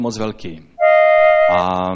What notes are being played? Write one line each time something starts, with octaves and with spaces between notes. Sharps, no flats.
D#5 F5